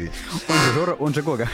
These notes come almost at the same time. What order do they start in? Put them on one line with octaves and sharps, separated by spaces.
D#3 F4 F#3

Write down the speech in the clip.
он же Жора, он же Гога.